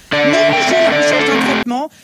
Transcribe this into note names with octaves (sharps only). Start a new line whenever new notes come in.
D3 D5
E5
A3 C4 G5
E5
D3 D5
C5
A4
A3 C4
G4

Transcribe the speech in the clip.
négligé la recherche d'un traitement,